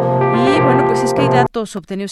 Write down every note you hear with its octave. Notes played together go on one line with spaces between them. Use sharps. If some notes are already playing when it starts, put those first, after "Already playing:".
Already playing: C3 F3 A#3
G4
F4
G4
C3 F3 A#3
C3 F3 A#3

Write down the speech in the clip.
Y bueno, pues es que hay datos obtenidos.